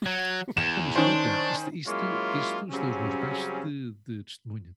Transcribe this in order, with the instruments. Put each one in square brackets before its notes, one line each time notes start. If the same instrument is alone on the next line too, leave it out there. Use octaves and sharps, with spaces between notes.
[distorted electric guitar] F#3
[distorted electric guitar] E2 [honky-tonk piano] E7
[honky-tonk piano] D#3 C#4 C5 [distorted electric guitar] D4
[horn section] F#3 G#3 A#3 C#4 E4 F4
C#3 F#3 G3 C4 C#4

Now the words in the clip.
Não, mas escuta, isto, isto, isto estão os meus pais de, de testemunha.